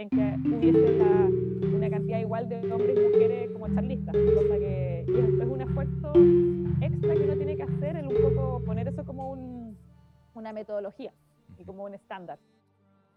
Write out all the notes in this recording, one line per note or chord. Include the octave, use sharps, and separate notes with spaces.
F2 C3 D#3 C4
D4
F#2 D#3 F#3 E4
A4
G4
F#4
E2 B2 F#3
D#2 D#3 F#3 G4
A#2 F#3
G#2 F3 G4
G#4
G#4
A2 F#3 A4
D#2 D#3 G3
D2 C#3 F#3 G#4
A4
G#4
E2 C3 F3
F#4
D2 C#3 F#3 G4
D2 C#3 F3
E2 C#3 F#3 F4
F2 C3 D#3
G#4
F#2 C#3 F3 G4
D#2 D3 F3
G#4
D2 C3 F3 A4
A2 F3